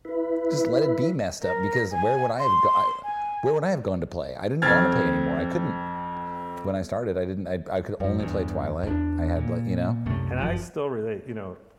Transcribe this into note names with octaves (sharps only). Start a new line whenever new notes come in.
E4 B4
A#4
G#5
C6
G#5
F2 C4 F6 G#6 A6
F#2
E2 G2
E2 D4
A#2
C2 F#2 C3 A3
G1 F#2 D3 F3